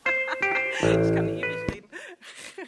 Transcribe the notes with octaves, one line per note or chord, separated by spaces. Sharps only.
C5
G4
C5
A1
B4